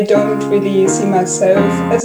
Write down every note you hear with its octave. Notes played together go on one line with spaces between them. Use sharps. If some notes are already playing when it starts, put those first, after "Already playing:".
C#3 G#3 F4
D#3 A#3 F4
F2 C#3 F3 G#3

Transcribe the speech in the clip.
don't really see myself as